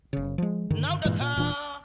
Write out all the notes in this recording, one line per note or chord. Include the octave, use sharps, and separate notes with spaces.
F#1 C#3
F3 G#3
G2 D3 D#3
G2 A#2 E3 G#3
A#2
D#1 A#2 E3 D4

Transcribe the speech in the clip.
နောက်တစ်ခါ